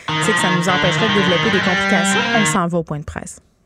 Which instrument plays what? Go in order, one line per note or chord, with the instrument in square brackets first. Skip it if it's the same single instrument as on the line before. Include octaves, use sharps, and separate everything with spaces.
[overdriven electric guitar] D#3
F3
D#3
D3
D#3
F3
D#3
D3
D#3
G3
G#3
G3
C4
A#3
D#3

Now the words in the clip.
c'est que ça nous empêcherait de développer des complications. On s'en va au point de presse